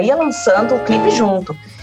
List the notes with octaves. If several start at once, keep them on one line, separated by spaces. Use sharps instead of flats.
F5 D#7
B1 D#4 G#4 D5 F6
A2 D#3 A3 A#3 A5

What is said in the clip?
ia lançando o clipe junto.